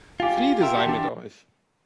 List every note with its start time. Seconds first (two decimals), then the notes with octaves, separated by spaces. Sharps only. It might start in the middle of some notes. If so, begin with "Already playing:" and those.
0.20 F4 G4 F5 G#5 D6
0.60 F4 A#4 E5 G5 C6
0.75 F#4 G4 A5
0.86 E3 D4